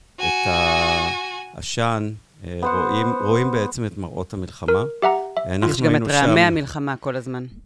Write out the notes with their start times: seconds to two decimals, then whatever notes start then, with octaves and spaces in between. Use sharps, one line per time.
0.19 F#4 G#5
2.62 B3 C5 F#5
4.68 A#4
5.02 G4 E5 F#5 A#5
5.37 E5
5.62 F4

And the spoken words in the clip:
את העשן, אה, רואים, רואים בעצם את מראות המלחמה. יש גם את רעמי המלחמה כל הזמן.